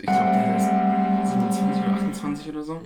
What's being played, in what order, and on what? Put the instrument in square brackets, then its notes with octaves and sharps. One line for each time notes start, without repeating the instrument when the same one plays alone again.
[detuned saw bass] G3 [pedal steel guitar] A3 C4 [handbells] F#5